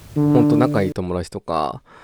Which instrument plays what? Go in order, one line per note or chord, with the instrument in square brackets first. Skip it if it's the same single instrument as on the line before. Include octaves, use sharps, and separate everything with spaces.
[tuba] D3